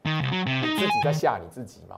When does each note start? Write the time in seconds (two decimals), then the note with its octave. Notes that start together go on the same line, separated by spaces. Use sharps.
0.06 D#3
0.20 C2
0.32 F#3
0.46 C3
0.62 D#4
0.78 G#3
0.90 G#5
1.03 D#3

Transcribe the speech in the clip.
你自己在吓你自己嘛？